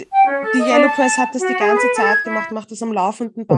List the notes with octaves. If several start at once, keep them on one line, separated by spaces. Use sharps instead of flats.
G5
C#4
A4
D#5
D4
A5
F#4
G#4
B4
A4
G#6
E4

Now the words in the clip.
die Yellow Press hat das die ganze Zeit gemacht, macht das am laufenden Band.